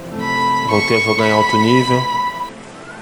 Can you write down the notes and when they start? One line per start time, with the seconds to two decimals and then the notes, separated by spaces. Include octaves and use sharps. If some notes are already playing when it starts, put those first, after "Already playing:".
0.22 B5
0.72 C#6
1.23 B5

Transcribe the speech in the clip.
voltei a jogar em alto nível.